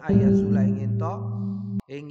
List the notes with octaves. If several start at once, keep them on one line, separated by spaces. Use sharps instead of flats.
A2 G3